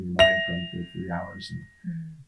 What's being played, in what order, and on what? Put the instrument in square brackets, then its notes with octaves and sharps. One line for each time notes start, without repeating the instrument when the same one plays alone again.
[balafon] E5 [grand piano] A#6 F7